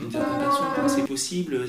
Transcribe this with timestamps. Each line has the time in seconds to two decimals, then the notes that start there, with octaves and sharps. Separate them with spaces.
0.14 D#4
0.20 C4 D4
0.40 C#4
0.62 C4
0.73 B3 D4
0.82 C4 C#4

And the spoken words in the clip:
d'une certaine façon, quand c'est possible.